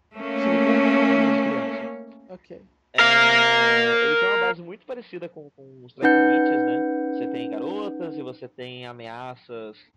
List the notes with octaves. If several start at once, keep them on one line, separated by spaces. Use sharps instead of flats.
A3 A#3 C#4
A#4 F5
C#4 D#4 B4 F#5 G6 C#7